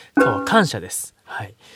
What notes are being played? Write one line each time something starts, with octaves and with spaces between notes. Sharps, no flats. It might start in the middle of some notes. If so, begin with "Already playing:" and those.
C#4 G4 B4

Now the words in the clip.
「か」は感謝ですはい、